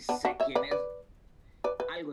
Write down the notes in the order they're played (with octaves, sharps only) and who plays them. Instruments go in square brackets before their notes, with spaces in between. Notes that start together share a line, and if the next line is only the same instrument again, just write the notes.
[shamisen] B3 D4
D4 F#4
C#5 E5
B4 D5
B4 D5
B4 D5
B4